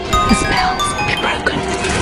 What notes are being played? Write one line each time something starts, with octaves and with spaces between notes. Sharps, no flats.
D#6
G5
G#6
F#5
D6
G#5
G7